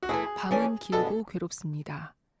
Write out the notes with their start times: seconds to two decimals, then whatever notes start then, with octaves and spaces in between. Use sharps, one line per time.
0.03 F#4
0.09 E3 A3 E4 G#4
0.51 E3 A3 C#4 G#4 D5
0.92 B2 G#3 B3 D4 A4